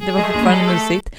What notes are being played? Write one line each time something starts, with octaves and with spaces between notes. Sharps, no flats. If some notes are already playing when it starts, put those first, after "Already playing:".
Already playing: G#4
G#3
A3
G#3
G3
G#3 A4
A3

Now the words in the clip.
det var fortfarande mysigt.